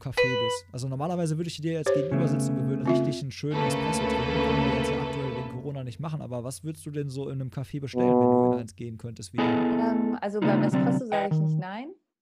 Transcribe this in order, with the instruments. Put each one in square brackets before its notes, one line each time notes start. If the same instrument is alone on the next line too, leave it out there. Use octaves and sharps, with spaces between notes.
[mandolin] B4
[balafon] G4 C5 C#5
[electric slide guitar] C#3 A3 B3
[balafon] C4 F4 E5
[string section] D2 C#3 A3 A#3 A4 B4
[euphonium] B2
[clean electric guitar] B3 E4 G#4 A4 D#5 G#5
C#3 A3 B3 D4 D#4 F4
C2 D3 F#3 C4 D5
B4 D#5 G5
D#3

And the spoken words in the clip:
Café bist? Also normalerweise würde ich dir jetzt gegenüber sitzen und wir würden richtig einen schönen Espresso trinken. Können wir jetzt ja aktuell wegen Corona nicht machen. Aber was würdest du denn so in einem Café bestellen, wenn du in eins gehen könntest wieder? Ähm, also beim Espresso sage ich nicht nein.